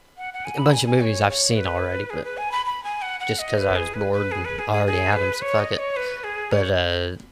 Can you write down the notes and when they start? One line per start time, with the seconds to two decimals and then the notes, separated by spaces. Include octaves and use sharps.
0.17 F#5
0.34 F#5
0.45 G#5
0.58 B5
0.72 G#5
0.86 G#5
1.00 C#5
1.28 C#5
1.55 B4
2.10 G#4
2.24 B4
2.37 G#5
2.52 B5
2.65 B5
2.84 G#5
3.02 F#5
3.20 F#5
3.39 D#5
3.58 B4
3.75 G#4
3.94 B4
4.13 B4
4.31 G#4
4.45 B4
4.59 G#4
4.72 G#4
4.86 G#4
5.13 B4
5.42 C#5
5.59 D#5
5.78 C#5
5.96 B4
6.24 G#4
6.52 C#5